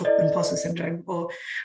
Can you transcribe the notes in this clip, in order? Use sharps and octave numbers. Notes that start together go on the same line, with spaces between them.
E4 A4 D5 D#5